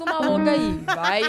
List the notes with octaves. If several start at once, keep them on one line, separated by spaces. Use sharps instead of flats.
C4
G3
D#4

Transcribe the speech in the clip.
uma logo aí. Vai